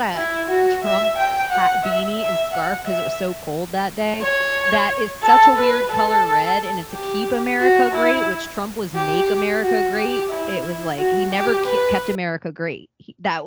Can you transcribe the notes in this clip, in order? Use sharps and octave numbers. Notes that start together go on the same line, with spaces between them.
E4
F#4
E5
G5
F#5
E5
E5
F#5
E5
C#5
A4
B4
A4
G4
F#4
E4
G4
F#4
G4
E4
F#4
G4
B4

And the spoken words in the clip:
a trump hat beanie and scarf because it was so cold that day that is such a weird color red and it's a keep america great which trump was make america great it was like he never ke- kept america great he, that